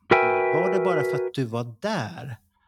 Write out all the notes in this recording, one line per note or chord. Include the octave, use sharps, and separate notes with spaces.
F#4 A#4 B4 E5 G5 G#5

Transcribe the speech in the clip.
Nej. Var det bara för att du var där